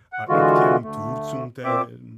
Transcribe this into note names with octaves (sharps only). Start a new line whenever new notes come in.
F#5
D3 E3 G#3 F4 F#4
D2 A3
A#2 C4 E5 D6